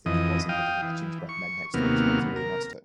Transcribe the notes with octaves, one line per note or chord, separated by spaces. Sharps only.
F2 E3 D#5
F5 G5 D#6
E3
C#6
D#2 C3 F#3 A#3 B3 F6
A#4